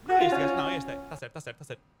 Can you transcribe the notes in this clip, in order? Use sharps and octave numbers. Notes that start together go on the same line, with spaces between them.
F#4
F4
C#4